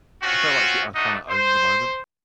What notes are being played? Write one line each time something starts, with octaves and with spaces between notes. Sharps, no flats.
C4 C#4 F4 F#4
A3 D4 D#4 F#4 D#5
C5